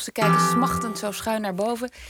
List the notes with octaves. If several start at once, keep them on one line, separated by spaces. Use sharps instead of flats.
F2 E3 G4